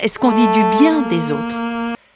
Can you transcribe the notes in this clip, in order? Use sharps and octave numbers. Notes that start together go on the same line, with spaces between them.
A3
A#3